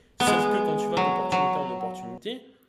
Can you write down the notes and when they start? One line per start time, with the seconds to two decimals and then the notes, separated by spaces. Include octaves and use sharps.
0.20 B3
0.27 G#3
0.97 F#3
1.32 F#3